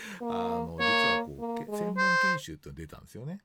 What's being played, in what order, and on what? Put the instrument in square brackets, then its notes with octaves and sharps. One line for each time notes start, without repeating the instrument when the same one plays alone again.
[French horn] A#3
[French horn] A#3 [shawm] C#5
[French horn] A#3
G#3
[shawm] C5